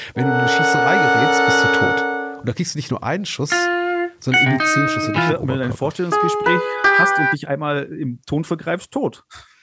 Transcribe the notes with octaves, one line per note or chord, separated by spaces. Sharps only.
C#4 A4 A#4 D5 F#5
F4
F#5
C3
D#4
E3 F4
G#4
B4
G4